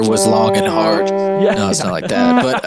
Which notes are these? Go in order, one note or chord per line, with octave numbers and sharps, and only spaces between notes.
G3
E3
G3
B3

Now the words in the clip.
was long and hard. Yeah. No, it's not like that, but